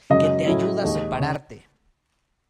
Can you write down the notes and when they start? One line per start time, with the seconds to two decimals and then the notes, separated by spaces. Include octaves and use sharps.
0.10 F#2 C#3 G#3 D#5
0.47 A2 F#3 C#4 E4
0.83 D#2 D#3 G#3
1.20 C#3